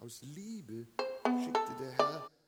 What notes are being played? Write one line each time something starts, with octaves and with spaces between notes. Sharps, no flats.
C5
B3
A4
D5